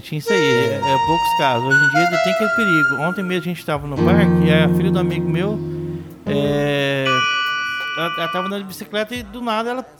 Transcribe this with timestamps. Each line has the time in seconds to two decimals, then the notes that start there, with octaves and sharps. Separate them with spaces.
0.26 A#4
0.82 A#5
1.71 F#6
1.94 F5
2.12 E5
2.42 F6
3.96 F2 D#3 F3 A#3
6.27 G#3
7.06 D6 F#6 B6 D7 D#7 F#7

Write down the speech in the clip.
Tinha isso aí, é. é poucos casos. Hoje em dia ainda tem aquele perigo. Ontem mesmo a gente estava no parque e a filha do amigo meu, é, ela, ela tava andando de bicicleta e do nada ela